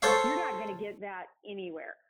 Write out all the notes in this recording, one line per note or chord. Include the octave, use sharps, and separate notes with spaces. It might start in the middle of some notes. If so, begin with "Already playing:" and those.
A4 C5 C#5 F5